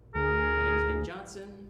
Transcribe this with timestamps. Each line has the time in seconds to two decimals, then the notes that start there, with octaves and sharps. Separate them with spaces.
0.15 D2 G#4 A#4